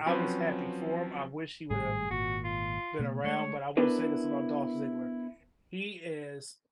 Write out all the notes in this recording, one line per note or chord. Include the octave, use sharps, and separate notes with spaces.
F3 F#3 C4 C#4 B4
G#1 A2 G3 G#4
G#1 A#2 F#4
F4
B2 A3 B3
G#3 A3 C#5
B3 D4 E4 A#4 B4